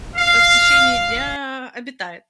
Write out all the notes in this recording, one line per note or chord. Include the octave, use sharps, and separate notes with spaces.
F5